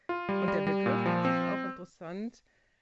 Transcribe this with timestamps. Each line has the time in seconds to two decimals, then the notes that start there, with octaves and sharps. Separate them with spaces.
0.09 F4
0.29 G3
0.48 G3
0.67 G3
0.86 A#2
1.06 F3
1.25 C4